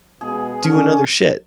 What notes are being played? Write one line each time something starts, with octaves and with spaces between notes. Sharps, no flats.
B2 G#3 B3 G#4
D3 C#4